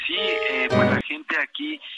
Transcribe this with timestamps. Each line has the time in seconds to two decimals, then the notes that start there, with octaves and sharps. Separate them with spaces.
0.14 G#4 A4 D#5
0.70 G2 B2 F#3 G#3 B3 G4 D#5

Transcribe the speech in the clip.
Sí, eh, pues la gente aquí